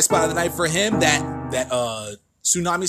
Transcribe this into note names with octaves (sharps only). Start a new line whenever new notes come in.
E2 C3 D#3 A4
E2 C3 D#3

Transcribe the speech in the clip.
spot of the night for him, that that uh tsunami